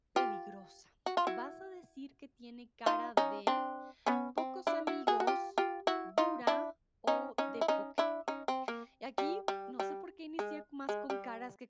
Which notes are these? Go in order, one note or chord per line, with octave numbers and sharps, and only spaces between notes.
F4 G4
F#4
F4
E4 F#4
D#4 F4
C#4 D#4
C4 D4
B3 C#4
C4
D4 E4
E4 F#4
F#4 G#4
F#4
F4 G4
F4 G4
E4 F#4
D#4 F4
D4 E4
C#4 D#4
C#4 D#4
E4
C#4 D#4
D4 E4
C#4 D#4
C4
A#3
G3
G3
G3
G#3
G#3
G3